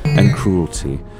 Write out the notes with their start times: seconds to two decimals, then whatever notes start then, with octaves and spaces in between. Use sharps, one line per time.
0.05 D3
0.16 C3
0.26 B2